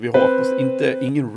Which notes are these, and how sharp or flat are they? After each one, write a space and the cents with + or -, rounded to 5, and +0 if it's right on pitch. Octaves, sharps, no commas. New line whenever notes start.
C4 +0 B4 +0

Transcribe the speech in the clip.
vi ha på, inte, ingen